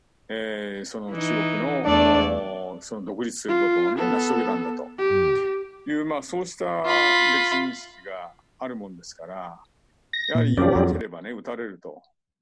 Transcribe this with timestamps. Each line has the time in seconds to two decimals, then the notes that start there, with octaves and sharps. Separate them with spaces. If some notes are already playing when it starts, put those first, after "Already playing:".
1.12 E3 D#4
1.85 E2 A3 D4 D5
3.49 F4
3.97 B3 A4
4.98 G4
6.86 F4 B5
10.13 A#6
10.35 A#2
10.57 F#2 F3 C#4 G4 D5
10.72 F2 F#3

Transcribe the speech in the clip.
えーその中国のおその独立ということをね、成し遂げたんだとうん。いう、まあそうした歴史認識があるもんですから、やはり弱ければね、撃たれると。